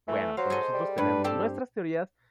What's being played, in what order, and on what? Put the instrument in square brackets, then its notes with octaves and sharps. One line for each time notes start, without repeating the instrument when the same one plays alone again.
[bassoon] E3 [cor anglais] A3
[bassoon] F#3 [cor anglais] C5 [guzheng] F5
[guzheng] G#4 A4 D#5
[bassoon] G3
[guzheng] G2 [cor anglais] B4
[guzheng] C4 G4 C5 [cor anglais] A4